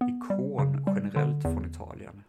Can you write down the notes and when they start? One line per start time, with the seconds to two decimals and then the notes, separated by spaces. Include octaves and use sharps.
0.01 B3
0.30 G3
0.58 C#3
0.87 G3
1.16 D3
1.45 E2